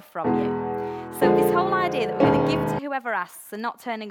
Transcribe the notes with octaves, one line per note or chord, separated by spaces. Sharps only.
E2 B2 G#3
F2 D3 F3 G#3
E1 D#2 D#3 G#3 C#4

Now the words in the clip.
from you. So, this whole idea that we're going to give to whoever asks and not turning